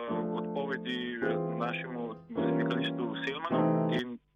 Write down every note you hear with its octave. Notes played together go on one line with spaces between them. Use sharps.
F3 A3 D4
E3 G#3 C4 F4 G#4
E3 G3 A#3 C#4 F4
C3 E3 A3 C4 D#4